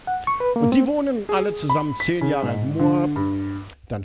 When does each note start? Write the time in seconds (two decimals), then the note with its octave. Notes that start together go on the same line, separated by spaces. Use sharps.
0.07 F#5
0.27 C#6
0.40 B4
0.56 A#3
0.72 C4
1.29 G#4
1.70 B5
2.00 B6
2.21 C#3
2.42 G#2
2.79 D3
3.16 G2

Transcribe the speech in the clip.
Und die wohnen alle zusammen zehn Jahre in Moab. Dann